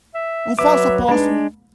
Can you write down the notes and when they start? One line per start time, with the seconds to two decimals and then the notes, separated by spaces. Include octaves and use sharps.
0.15 E5
0.59 F#3 B4 E5 D6
1.09 G#3 D4 D#4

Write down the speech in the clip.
um falso apóstolo.